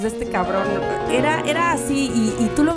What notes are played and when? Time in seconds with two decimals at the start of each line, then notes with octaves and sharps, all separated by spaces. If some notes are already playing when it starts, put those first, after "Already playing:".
Already playing: F5
0.09 A#3
0.27 F#3
0.36 F5
0.45 C#4 D#5
0.57 C#5
0.63 C#3
0.69 A#4
0.81 C#4 G#4
0.91 F#4
1.00 A#3 F4
1.09 D#4
1.17 B2 F#4
1.36 B2
1.54 C#4
1.72 A#3
1.91 B2
2.08 B2
2.27 B3 F#4
2.37 F4
2.46 F3 F#4